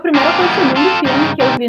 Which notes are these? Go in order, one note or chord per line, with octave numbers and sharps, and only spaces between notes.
G#3 A#3 C4 D4 D#4 F4
E3 F#3 G3 A#3 B3 D#4
F4 A4
G2 C#3 D#4
C3 D#3 G3 C4 D#4